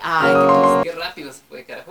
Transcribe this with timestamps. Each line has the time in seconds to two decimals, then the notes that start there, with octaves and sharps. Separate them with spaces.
0.20 C#3 F#3 A#3 F6
0.35 D#6
0.49 C6
0.64 C6